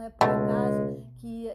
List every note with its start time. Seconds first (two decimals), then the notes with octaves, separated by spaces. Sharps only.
0.21 C#2 B2 G#3 A3